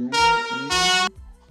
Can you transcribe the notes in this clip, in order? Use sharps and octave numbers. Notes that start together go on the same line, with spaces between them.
A#4
F#4